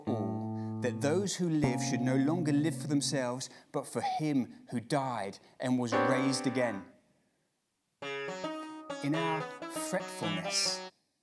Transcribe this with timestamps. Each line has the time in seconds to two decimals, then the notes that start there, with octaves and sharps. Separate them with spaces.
0.07 A2
1.63 C3 A#3 C#4
5.92 B3 C4 D4 G4 C#5 G5
8.02 C#3
8.28 F#3
8.44 D#4
8.90 C#4
9.14 C#3
9.40 B3
9.62 E4
9.76 D#4
10.00 F#3
10.23 E3
10.44 G3
10.65 F#3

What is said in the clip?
all, that those who live should no longer live for themselves, but for him who died and was raised again. In our fretfulness,